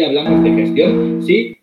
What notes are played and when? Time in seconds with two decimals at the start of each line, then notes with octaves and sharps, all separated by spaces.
0.26 F3 A#3 E4
0.84 F3 A#3 E4 A#4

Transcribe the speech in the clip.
hablamos de gestión, sí,